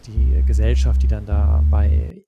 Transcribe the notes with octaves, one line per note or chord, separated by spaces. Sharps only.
C2
D2